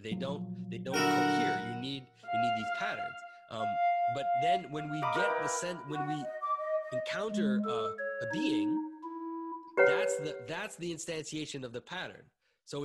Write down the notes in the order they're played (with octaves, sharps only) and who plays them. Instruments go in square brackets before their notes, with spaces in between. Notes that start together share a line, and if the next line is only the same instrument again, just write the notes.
[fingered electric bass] A#2 F3 F#3
[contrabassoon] D3 [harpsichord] E4 F#4 A#4 [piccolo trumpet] F#5
[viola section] F5
[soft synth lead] F5
[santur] F5
D#5 A#5 B5 D6
A#4 B4 G5
E4
[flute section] F#4
D#5
D6
D#5
D#5
[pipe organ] G#3
A4
C#5
D#4
E4
[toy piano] G4 B4 C#5 F#5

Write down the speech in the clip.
They don't they don't cohere. You need you need these patterns. Um, but then when we get the sense when we encounter a, a being, that's the that's the instantiation of the pattern. So